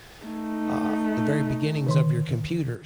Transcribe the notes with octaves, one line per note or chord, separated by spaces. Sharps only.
A3 D#4
D3 D#3 C6